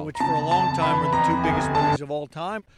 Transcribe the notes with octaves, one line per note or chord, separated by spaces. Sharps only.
A#5
C#3 A5
F2 A5
E3 B5
F2 A#5
G1 G#5
D3 A5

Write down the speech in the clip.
uh, which for a long time were the two biggest movies of all time.